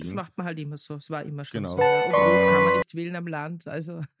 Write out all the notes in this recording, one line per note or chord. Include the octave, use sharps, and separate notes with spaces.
B4 F#5 A5
F#2 B4 D5 C6 C#6